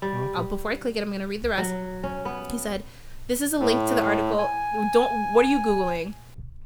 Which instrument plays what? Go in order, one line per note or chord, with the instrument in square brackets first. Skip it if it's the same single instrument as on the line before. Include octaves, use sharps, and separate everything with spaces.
[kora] G3
F#3
C#4
B3
[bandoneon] A2
G#5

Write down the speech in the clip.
Okay. Uh, before I click it, I'm going to read the rest. He said, This is a link to the article. Don't, what are you Googling?